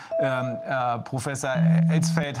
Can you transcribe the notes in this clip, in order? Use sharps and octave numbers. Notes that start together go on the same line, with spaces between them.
E5
E3